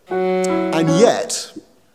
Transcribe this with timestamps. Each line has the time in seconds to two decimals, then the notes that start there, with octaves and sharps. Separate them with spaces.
0.11 F#3 F#4
0.49 E4
0.87 C#4